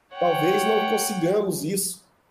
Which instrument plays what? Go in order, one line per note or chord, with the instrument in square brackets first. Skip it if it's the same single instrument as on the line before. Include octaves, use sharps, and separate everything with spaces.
[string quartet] C#5 F#5 G5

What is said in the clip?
Talvez não consigamos isso